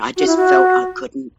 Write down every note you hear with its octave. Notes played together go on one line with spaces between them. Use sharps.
F#4
E4
F#4